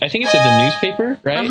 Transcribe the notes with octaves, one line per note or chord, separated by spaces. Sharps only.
D#5 G#5